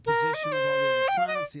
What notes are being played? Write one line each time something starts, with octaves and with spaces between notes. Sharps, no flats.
A#4
D#5
D5
C5
G5
F5
D#5
D5